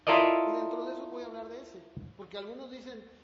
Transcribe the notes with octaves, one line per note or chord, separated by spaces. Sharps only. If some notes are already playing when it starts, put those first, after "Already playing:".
E4 F4 A4 A#4 D5 D#5